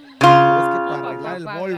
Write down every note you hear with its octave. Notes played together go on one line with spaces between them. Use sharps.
C#3 F4